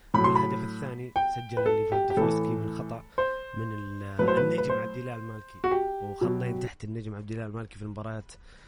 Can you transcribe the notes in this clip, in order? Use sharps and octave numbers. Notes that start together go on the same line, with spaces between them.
A2 F#3 B5
C6
B5
G5
B4
A4
G4
G4
A2 E3 A4
C5
A2 F#3 B4
C5
B4
B4
C5
F#4
G4
B2 F#3